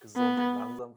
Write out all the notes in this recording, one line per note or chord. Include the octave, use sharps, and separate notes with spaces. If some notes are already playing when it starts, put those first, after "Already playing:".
B3